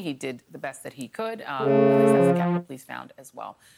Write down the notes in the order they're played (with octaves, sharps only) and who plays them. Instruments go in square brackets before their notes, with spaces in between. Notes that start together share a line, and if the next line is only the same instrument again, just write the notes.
[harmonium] C#3 [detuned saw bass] A3
[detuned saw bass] F3